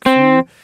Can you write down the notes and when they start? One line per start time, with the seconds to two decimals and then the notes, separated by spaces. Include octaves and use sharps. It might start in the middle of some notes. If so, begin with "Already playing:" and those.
0.06 C4